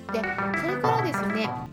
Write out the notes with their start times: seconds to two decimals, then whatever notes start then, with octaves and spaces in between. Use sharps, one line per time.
0.09 G3
0.24 F#4
0.38 G3
0.54 E4
0.69 B3
0.84 B2
0.99 E4
1.14 G3
1.30 E4
1.44 B2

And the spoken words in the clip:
でそれからですね、